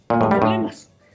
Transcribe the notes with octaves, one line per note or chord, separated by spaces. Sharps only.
A#2
A2
G3
A2